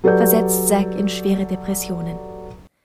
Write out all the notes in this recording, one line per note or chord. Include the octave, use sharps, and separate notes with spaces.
F#3 G4 A4 B4 D5 G6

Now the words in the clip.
versetzt Zack in schwere Depressionen.